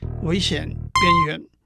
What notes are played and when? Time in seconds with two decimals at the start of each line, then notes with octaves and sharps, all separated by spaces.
0.02 D#1
0.95 F#1 C6